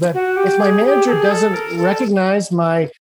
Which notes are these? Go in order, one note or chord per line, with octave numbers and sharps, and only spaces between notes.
F#4
G4
G#4
G#4
G4
A4
G#4
A4
A#4
A4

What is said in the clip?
that if my manager doesn't recognize my